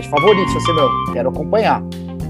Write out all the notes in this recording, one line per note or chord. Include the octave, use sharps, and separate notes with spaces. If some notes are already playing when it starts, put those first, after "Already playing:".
C#6
F#3 A#3 C#4 A#5 C6
C6 D6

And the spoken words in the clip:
De favoritos. Assim, meu, quero acompanhar.